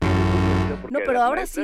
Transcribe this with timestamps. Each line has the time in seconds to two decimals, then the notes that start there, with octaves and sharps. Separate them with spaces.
0.02 A1 F#2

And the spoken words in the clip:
Esa es muy divertida porque No, pero las ahora sí.